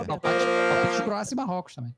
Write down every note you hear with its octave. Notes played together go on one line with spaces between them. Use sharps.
F3 A#3